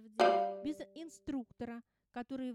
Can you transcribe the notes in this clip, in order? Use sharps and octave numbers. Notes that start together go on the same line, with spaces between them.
G3 F5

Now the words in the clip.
в день, без инструктора– который